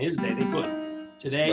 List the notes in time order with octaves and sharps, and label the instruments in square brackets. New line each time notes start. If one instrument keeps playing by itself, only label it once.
[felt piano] G3
G3
G3
E4
D#4